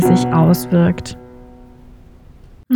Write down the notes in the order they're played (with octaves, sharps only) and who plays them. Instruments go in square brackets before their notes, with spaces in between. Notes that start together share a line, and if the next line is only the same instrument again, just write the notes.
[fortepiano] B2 F#3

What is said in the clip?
sich auswirkt. Und